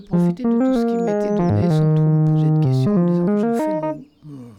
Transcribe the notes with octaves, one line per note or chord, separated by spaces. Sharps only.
F3
A#3
C4
A#3
G#3
F3
G#2
F3
D#3
C3
G#3
F3
G#3
A#3
D#4
D#4